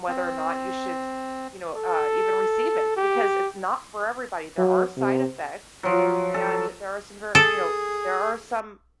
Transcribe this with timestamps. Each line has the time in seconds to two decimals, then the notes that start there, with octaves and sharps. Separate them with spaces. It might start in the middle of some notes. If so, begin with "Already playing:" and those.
0.09 C4
1.76 A4
2.96 G4
4.58 F#3
4.98 C3
5.83 F3 F#3
6.34 A4
7.35 G#4 A4